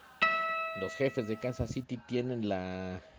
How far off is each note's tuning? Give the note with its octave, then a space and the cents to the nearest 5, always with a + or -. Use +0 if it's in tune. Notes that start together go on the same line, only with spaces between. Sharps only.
E5 -20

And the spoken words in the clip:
Los jefes de Kansas City tienen la